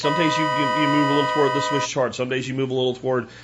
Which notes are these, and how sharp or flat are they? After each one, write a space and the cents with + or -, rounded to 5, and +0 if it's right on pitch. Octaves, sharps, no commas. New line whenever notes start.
B4 +45 D#5 +0 B5 -5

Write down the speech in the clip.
Some days you, you, you move a little toward the Swiss chard. Some days you move a little toward